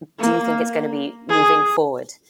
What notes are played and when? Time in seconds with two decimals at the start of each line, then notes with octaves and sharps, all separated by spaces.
0.19 A#3
1.30 G#4